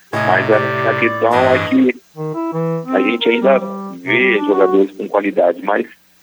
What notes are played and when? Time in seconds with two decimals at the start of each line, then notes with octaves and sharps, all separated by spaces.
0.13 A2 C3 D#5 G#5
0.51 G4 D5
1.31 G2 E3 D4 D#5
2.16 D#3
2.35 E4
2.53 E3
2.86 C4
3.21 A#4
3.42 G3
3.61 G3
4.07 C3
4.20 G3
4.37 D4
4.52 F#4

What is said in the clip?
Mas a, a questão é que a gente ainda vê jogadores com qualidade, mas